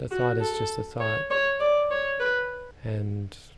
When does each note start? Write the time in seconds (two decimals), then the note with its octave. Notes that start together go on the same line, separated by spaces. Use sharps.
0.11 F#4
0.40 A4
1.00 C#5
1.31 C#5
1.60 D5
1.91 C#5
2.20 B4